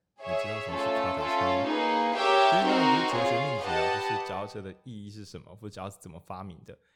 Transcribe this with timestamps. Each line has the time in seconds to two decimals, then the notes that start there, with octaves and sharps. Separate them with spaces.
0.22 G#4 C#5 E5
0.71 A3 C#4 F4 A4
1.19 A3 C#4 F4 A4
1.68 A#3 D#4 G#4 B4
2.16 G4 A#4 C#5 E5 G5
2.64 C4 D#4 F#4 A#4
3.12 F4 G#4 C#5 F5
3.61 G4 B4 D#5 F#5 A5